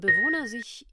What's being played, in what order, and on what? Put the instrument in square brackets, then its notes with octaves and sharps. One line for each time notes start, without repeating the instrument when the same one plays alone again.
[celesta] A#6